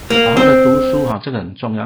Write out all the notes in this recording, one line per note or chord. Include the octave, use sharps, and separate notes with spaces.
A#3
C4